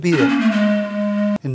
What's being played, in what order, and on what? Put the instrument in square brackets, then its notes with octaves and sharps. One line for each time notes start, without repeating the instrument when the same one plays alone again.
[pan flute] D4
C#4
A#3
A3
G#3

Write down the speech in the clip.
vida? En